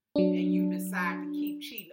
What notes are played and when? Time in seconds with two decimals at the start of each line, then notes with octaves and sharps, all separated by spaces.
0.16 F#3 D4